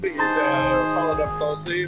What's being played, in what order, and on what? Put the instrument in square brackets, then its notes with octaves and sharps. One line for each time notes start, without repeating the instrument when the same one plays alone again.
[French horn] D#4 [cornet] G#4 [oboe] C5 [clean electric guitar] A5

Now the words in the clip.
He's uh, followed up closely